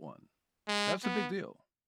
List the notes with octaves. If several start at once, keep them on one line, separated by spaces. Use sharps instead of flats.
G#3
B3